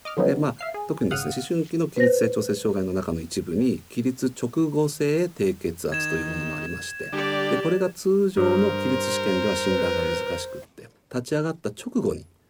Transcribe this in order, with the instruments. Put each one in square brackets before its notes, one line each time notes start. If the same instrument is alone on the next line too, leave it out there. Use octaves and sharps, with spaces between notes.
[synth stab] D#5 D6 F6
D3 F3 F#3 B3 C#4 D#4
E5 F5 C7
G#4
G#1 C#3 F5 F#5 D#6 F6
[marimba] B4 C5 A#6
[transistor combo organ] D#3 [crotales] G#6 E7
[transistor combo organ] D3 G3 D4 [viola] G4 D5
[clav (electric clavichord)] G2 [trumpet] A#4 [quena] C5
[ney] B4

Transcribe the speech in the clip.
でまあ特にですね思春期の起立性調節障害の中の一部に起立直後性低血圧というものもありましてでこれが通常の起立試験では診断が難しくって立ち上がった直後に